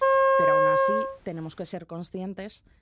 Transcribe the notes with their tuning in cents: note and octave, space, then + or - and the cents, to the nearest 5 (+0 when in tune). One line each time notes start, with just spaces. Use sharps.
C5 +45